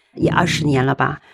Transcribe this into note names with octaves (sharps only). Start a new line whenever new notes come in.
E2 A#2 D3